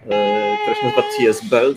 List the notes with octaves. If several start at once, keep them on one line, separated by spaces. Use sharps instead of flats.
G#4